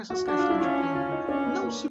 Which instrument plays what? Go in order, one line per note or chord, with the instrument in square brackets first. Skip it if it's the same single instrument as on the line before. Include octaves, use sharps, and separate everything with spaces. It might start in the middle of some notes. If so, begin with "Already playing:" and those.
[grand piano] F#4
[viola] D4 [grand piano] F#4
[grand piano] F4
E4
[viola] C#4 [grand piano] F4
[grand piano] F4
D#4
[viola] C#4 [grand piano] D4
[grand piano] B3
A#3